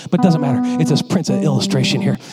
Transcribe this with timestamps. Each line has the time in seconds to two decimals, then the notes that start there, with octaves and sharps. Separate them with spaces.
0.18 B3
1.29 G3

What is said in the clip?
but doesn't matter. It's a print's an illustration here.